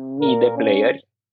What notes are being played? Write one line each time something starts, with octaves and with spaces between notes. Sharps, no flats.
A#2 A#4
C#4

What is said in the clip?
mii de playeri,